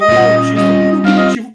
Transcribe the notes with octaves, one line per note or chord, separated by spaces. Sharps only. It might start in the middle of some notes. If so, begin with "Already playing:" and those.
Already playing: D#5
A#2 G3 C#4 F4
G3 C#4 F4 D#5
G3 C4 F4 F5
D#5